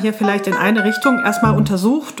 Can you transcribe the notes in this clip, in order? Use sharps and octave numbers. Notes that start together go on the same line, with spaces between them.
G4
B4
F#5
F5
D2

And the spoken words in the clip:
hier vielleicht in eine Richtung erstmal untersucht